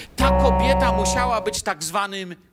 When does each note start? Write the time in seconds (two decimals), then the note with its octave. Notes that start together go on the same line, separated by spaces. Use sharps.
0.20 C2 F#3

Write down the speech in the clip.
ta kobieta musiała być tak zwanym